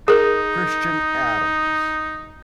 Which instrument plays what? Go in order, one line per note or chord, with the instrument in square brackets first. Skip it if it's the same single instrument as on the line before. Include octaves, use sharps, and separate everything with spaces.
[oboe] D#4 [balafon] G#4 A#4